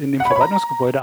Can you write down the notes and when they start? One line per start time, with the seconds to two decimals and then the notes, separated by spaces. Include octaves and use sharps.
0.20 F#5
0.25 B5
0.31 C#5
0.36 B5
0.41 A#5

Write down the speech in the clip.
in dem Verwaltungsgebäude